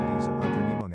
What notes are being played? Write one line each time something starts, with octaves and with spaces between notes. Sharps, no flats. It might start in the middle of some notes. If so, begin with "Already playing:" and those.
Already playing: D#2 C#3 G#3 D#4 F#4
G#2 D#3 G#3 C#4 F#4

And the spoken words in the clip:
diese Unternehmung